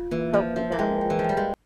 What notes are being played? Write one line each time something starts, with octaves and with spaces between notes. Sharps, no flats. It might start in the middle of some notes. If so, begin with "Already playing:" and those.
Already playing: F4
E3 A#3
F3 A#3
F3 E5
A#3
G#3 G5
G5
E3
F3
G3 G5
G#3